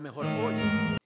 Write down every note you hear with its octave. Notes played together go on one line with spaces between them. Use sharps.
A2 D#3 A3
E2 G#2 A#4